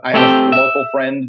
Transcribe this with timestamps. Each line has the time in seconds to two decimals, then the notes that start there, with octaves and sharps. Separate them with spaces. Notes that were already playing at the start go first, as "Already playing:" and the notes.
0.14 A3 C4 E4 G4 A4 G5
0.52 E5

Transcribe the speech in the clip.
I have a f- local friend